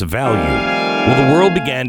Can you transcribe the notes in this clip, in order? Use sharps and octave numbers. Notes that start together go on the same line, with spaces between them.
D#3 F3 G3 A3 C4 F5 G#5